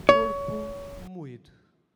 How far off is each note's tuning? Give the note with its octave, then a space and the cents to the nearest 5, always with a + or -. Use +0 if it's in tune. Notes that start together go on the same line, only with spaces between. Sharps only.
C#5 +25